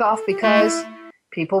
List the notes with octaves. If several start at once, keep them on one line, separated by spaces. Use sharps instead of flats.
A4
G4
A3 F4
E4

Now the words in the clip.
off because people